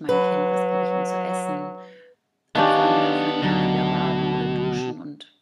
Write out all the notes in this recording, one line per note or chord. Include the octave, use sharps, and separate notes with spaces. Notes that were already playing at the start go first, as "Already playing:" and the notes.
F#3 B4
D#3 B3 C#4 D4 G4 D5 F5 A5
D2 B2 F#3